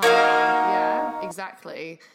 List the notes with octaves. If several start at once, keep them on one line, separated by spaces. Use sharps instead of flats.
A#3 D#4 F#4 F5